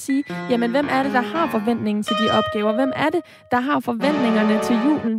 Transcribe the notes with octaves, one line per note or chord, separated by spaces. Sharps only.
B6
F3
G1
G#3
D#2
D#5
F#3 G#3 A3 A4 D5 D#5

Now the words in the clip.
sige, jamen hvem er det, der har forventningen til de opgaver? Hvem er det, der har forventningerne til julen?